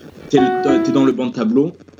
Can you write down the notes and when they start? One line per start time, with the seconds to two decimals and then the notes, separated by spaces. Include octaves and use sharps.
0.37 F#4
0.68 E4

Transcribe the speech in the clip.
Tu dans le bon tableau.